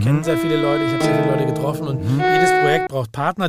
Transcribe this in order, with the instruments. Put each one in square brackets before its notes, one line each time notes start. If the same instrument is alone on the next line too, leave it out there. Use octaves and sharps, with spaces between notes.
[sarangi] E4
[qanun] D#3 A3
[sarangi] F#4